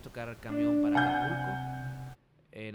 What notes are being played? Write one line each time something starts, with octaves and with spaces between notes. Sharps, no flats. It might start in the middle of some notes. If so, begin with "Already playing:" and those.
D4 D5
C3 F#5 G#5 G6